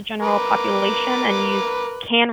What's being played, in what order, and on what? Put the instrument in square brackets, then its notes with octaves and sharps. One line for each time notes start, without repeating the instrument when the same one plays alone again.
[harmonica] A#4 B4 D6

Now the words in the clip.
general population, and you can